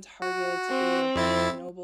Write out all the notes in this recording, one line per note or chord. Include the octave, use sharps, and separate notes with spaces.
F#4
C4
F2 E4 A6